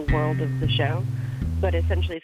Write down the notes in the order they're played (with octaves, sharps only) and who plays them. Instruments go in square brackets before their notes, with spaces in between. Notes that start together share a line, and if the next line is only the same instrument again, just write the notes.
[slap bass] C3 [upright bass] F3 D#4
[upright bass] A2
E2